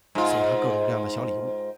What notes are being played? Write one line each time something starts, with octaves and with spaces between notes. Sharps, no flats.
G#2 F4